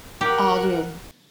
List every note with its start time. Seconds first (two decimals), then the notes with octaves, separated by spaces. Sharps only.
0.21 G4 A#4 F#5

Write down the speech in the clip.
Ağlıyorum.